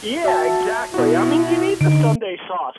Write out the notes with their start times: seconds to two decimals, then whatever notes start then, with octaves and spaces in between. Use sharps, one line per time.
0.25 F#4 E5 A5
0.94 B2 E4 F#4
1.81 D3 D#4 D7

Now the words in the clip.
Yeah, exactly. I mean, you need the Sunday sauce.